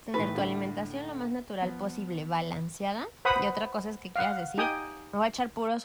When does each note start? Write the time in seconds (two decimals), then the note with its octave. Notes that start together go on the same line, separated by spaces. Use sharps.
0.14 A2 D#3 E3 B4
0.35 A2 D3
1.62 F3 B3
3.25 B4 C5 F#5 B5 D#6
4.16 F5 F#5
4.58 D#4 G4 G5 G#5 D#6